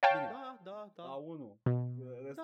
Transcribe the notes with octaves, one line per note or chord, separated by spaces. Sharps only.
C#5 F5 G5 A5
B2